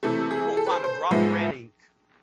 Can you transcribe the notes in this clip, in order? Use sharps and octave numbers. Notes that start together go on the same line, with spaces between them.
C3 E3 A3 A4
G#4
A4
B4
C5
C5
G#2 F3 G#3 B3 E5